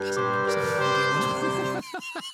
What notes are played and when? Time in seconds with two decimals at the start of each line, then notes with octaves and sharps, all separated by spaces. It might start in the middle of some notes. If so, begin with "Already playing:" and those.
Already playing: G2 G3
0.16 G4 C5
0.47 A#4 D5
0.78 G4 C5
1.09 C3 G3
1.41 G4 C5